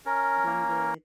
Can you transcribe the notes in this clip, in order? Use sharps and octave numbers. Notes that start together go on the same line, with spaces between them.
C#4 A#4
A#3